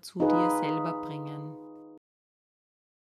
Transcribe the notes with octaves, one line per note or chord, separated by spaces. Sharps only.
D#4 F4 G#4 B4